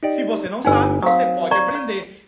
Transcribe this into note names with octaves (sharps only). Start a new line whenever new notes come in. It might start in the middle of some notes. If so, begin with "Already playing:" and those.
D#4 G4 D5
G1 D#4 B4 C#5 G#5 E6
F#3 C4 F5 D#6
D5 A#5 C#6
C#5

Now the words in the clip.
Se você não sabe, você pode aprender.